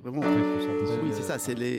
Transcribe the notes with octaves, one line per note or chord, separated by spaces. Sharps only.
F#3 D4 A4 D5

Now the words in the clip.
vraiment très concentré. Oui, c'est ça, c'est